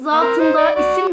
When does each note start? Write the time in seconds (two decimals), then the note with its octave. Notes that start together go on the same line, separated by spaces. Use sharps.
0.13 A#3
0.20 C4 A#4
0.39 D#4 C5
0.57 D#4 D5
0.76 F#4 D5